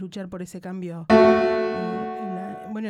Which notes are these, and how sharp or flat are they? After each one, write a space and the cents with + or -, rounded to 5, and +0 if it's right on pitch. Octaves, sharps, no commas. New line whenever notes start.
A3 +0 F#4 +0